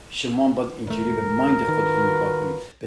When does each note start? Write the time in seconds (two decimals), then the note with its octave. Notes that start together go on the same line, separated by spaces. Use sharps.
0.87 E1 A3 A#4
1.68 D#3 F4 F#4 B4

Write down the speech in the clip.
شما باید اینجوری به مایند خودتون نگاه کنید به